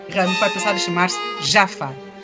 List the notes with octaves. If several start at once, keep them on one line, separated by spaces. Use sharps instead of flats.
D#5 A5
F4
G#4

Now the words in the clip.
Ramos vai passar a chamar-se Jafar.